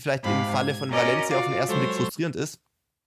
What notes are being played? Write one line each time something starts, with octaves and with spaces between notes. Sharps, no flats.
G#2 C3 F5 B5
G#6
C#4 F#4 A#4 D5 D#5 A#5
F4 F#4 D5 F5
F#3 G#3 A4 C5 C#5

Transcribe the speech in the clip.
vielleicht im Falle von Valencia auf den ersten Blick frustrierend ist.